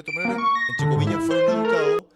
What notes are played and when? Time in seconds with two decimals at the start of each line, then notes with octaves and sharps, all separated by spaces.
0.08 D7
0.25 A#3
0.38 C#6
0.55 A#6
0.79 D3
0.95 G#2
1.07 E4
1.31 C5
1.48 A3
1.65 A#4
1.78 G#4